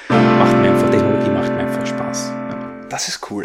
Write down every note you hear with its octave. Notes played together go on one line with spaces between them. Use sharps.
C3 G3 A3 D4 F4